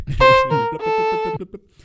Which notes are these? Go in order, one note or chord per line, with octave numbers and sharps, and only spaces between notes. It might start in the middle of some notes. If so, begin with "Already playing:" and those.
C5
A#4
A4